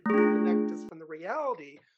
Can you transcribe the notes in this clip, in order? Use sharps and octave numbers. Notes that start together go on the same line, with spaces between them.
A3 D4 F4 G#4